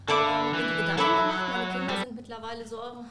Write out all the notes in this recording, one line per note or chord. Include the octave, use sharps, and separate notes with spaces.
D3 A4 E5 B5 D6
E3
F#3 A4 E5 B5 D6
G3 A4